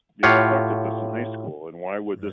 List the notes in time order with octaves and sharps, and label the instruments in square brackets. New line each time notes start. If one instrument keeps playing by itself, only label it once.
[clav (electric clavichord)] A2 F4 G4 C#5 F5 F#5